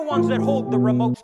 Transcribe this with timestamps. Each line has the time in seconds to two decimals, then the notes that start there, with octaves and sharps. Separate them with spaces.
0.11 A2 E3 F4
0.39 G4
0.67 B2 G4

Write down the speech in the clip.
ones that hold the remotes